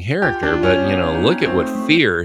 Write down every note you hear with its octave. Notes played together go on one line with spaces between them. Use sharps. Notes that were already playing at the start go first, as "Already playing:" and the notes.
F4 G4
D4
F4
C#4
B3
D#4
A3 C4
A3